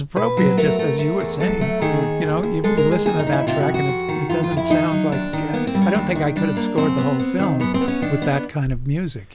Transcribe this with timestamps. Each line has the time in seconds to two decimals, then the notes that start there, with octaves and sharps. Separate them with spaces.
0.16 B2 B4
0.37 F#3
0.57 A3 A#4
0.79 A3
0.99 A3
1.20 E2
1.40 F#3 A4
1.61 A3
1.81 D#3 G#4
2.03 D#2
2.23 D#2
2.43 D#2
2.64 G#3 A4
2.78 A#4
2.85 D#2
2.91 G#4
3.06 D#2 G#4
3.19 D#4
3.27 D#3
3.33 E4
3.47 C3 F4
3.60 F#4
3.67 F2
3.74 F#4
3.88 F2
4.09 D#3
4.29 F2 F4
4.43 F4
4.51 F2
4.57 E4
4.70 D#3 D#4
4.92 F#3
5.12 D#2 D4
5.33 D#3
5.53 A#3 B3
5.67 C4
5.75 G3
5.82 C#4
5.94 D#2 D4
6.15 D#3
6.36 G3 D4
6.57 A#3
6.78 F#2 C4
6.98 B3
7.19 B3
7.39 D#3
7.60 F#2 B3
7.74 C4
7.81 B3
7.88 C#4
8.02 D#3 D4
8.22 B3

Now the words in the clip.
appropriate. Just as you were saying, Mm. you know, you, you listen to that track and it, it doesn't sound like. Uh, I don't think I could have scored the whole film with that kind of music.